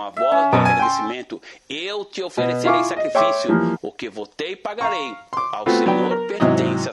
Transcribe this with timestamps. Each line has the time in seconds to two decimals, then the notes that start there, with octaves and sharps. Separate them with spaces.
0.17 E5
0.31 C#4
0.53 F#2 B2 A5
0.65 G#5
0.79 G5 C6
2.37 B2 B3
2.65 E4 F4 F5 G#5 C#6 D6
2.96 D#5
3.15 C#5 E5 G5 C6 D6
3.48 E3 F3 G3 A#3
4.81 F5 A#5 C#6
5.33 C6 D6
5.66 A3 B3 C4 F4 F#4
5.86 F#3 B3 D4 G5
6.11 A#4
6.40 G#2 C3 E3 F#3 D#5